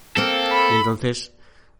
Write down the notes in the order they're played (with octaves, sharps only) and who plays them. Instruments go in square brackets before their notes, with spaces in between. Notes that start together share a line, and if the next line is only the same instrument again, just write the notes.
[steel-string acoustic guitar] A#3 C4 [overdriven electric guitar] A4
[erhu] B5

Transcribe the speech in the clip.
Y entonces